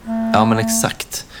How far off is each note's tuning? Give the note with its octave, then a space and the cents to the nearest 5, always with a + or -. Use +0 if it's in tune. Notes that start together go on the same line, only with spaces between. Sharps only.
A3 +40